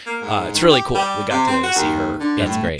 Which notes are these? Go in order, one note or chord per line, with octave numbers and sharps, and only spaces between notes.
A#3
G#2
D#3
G4
G3
C3
C4
F#4
D#2
D3
A2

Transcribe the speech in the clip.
uh it's really cool. We got to see her in That's great.